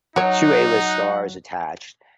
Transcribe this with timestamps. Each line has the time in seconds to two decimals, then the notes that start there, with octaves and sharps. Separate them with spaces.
0.16 F#3 D#4 F#4 C#5 F#5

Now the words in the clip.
two A list stars attached,